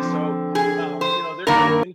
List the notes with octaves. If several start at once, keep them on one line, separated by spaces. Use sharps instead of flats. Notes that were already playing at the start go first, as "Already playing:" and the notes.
Already playing: D3 F3 C4
G#4
C5
G2 D#3 A#3 A#4